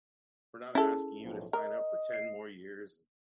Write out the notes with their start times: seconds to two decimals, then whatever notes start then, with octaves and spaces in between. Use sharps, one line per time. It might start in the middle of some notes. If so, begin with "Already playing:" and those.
0.75 C#4 E4 G#4 A4
1.21 B1 A2 F3
1.53 A#4 D#5
2.14 C7